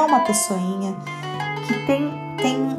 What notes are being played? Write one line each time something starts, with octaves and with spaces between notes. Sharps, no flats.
E4
F4
F4
F#4
G#4
A4
G#4
A4
G#4